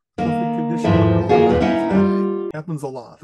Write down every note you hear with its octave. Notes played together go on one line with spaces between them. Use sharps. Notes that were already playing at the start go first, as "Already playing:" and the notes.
D#3 A#3
E2 G#2 D#3 F3 E4 A4
D#3 A#3 C4 F4 F#4 G#4
D#2 A#2 B3
C#4 D#4 E4 F#5
G3 F4